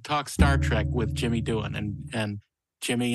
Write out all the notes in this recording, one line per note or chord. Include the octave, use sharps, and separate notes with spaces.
D#2 C#3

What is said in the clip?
talk Star Trek with Jimmy Doohan, and and Jimmy